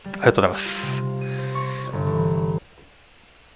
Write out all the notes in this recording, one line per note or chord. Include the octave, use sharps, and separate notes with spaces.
G3
F4
C3
D#7
C5
C#6
G1
E3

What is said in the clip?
ありがとうございます。